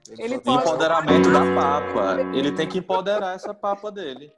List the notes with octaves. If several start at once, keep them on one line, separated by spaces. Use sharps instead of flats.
F#2 F#3 B3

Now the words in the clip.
Ele Empoderamento da papa. Ele tem que empoderar essa papa dele.